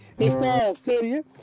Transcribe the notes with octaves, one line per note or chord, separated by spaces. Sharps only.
C3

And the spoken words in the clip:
esta serie